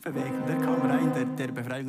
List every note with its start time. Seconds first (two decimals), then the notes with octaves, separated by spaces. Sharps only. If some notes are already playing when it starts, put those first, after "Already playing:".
0.13 D#3 B3 C4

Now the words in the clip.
bewegt. Und er kam rein, der, der Befreiung